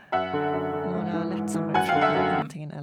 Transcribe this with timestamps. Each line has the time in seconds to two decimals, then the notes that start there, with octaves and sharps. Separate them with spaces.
0.12 F#2 E5 F#5
0.33 D3
0.53 F#2
0.73 D3
0.94 G#2
1.13 E3
1.33 G#2
1.54 E3
1.74 F#2 F#5 G#5
1.88 F5 G5
1.95 D3
2.01 E5 F#5
2.15 F#2